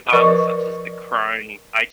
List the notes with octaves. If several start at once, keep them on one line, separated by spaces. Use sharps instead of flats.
F3 A#4 B4 D5 D#5 C#6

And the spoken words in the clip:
balers, such as the Krone eight